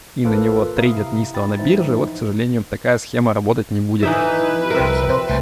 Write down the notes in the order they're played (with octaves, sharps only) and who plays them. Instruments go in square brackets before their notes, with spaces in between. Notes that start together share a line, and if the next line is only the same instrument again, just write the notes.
[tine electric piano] A1 A#3 F4 A4 B4 C5
C3 E4 E5 F5 A#5 D#6
G5 B5 A6
G#2 E3 F3 D#4 C5 E5
[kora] E3 D#4 E5 [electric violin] B4
[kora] A#4 E5